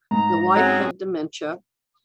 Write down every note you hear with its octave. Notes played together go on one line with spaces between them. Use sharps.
G#2 A#5
F#3 C4 C#4 G#4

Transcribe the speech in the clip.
The wife had dementia.